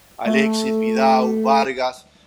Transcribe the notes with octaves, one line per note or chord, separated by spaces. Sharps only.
A3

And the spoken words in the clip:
Alexis, Vidal, Vargas,